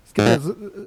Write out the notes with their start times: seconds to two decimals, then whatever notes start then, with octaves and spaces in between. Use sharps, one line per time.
0.19 G#2
0.26 A#2